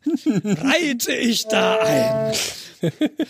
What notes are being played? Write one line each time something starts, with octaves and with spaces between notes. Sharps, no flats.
A3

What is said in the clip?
reite ich da ein.